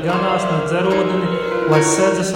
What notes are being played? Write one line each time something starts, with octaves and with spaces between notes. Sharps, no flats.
A#3 D#4 G#4 C5
D5
F5
E5
A#4
C4 D#4 G#4
A#4
B4
A#4
F4
E4
F#4 A#4 C#5 F5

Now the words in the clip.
ganās, ne dzerodini, lai sēdzas